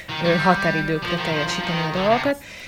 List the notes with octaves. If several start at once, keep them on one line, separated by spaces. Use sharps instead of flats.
D#3
G3
F3
D#3
F3
F3
D#3
D3
C3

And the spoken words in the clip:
határidőkre teljesíteni a dolgokat,